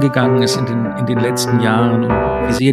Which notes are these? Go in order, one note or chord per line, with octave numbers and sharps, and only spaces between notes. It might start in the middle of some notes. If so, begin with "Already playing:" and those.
Already playing: D4
C3
G3
D4
B2
B2
B3
C2
B3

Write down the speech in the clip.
gegangen ist in den, in den letzten Jahren und wie sehr